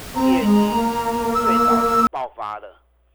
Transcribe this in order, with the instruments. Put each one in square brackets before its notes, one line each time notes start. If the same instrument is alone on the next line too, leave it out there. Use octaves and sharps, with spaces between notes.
[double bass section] C4 [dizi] A#5
[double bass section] G#3
A#3
[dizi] E6